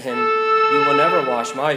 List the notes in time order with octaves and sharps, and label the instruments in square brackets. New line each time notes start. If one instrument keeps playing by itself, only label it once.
[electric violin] A4 E6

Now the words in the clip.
him, You will never wash my